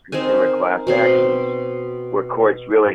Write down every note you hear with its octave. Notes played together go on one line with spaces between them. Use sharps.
C4 D#4 A#4 G#5
B2 C4 C6